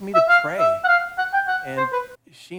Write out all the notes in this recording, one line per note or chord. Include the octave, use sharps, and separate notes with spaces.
E5
F5
E5
F#5
F5
F#5
G5
F#5
C5
B4